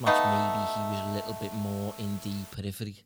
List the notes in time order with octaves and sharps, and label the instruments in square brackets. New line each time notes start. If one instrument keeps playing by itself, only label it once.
[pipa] A3 B3 D#4 F5